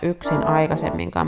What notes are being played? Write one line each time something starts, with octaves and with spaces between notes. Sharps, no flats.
C#4 D4 E4 A#4 D5
E3 A3 B3 C#4
D#2 E3
G3 A3 D4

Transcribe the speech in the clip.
yksin aikaisemminkaan.